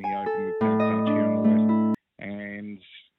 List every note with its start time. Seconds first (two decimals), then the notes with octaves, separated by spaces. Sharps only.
0.04 G#5
0.26 A4
0.61 A2
0.80 D#5
1.07 D4
1.44 A3
1.69 E4